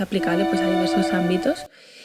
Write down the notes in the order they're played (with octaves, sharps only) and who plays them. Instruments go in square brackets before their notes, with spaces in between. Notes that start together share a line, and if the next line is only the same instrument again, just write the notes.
[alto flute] E4 [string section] D5 F#5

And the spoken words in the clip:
aplicable pues, a diversos ámbitos